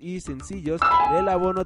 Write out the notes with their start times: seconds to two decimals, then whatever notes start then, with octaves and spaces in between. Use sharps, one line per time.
0.82 E6
0.91 B5
1.00 G#5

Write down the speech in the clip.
y sencillos. El abono